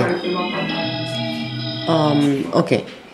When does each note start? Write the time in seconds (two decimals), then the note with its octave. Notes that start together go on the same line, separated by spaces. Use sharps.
0.09 D#4
0.24 G#3
0.39 B3
0.54 E3
0.69 D#4 E5 G#5
0.84 B2
1.00 B2
1.14 A#3
1.29 D#4
1.44 B2
1.59 D#4 E5 G#5
1.75 B2
1.89 B2
2.04 A#3